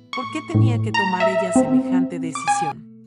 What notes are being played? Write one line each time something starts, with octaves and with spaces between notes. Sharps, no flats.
C#6
A2
A#5
E5
C4
D6
G#5